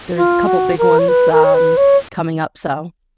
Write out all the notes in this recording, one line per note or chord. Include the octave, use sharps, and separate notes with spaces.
F4
F#4
A#4
C#5
B4
A#4
C#5
B4
C#5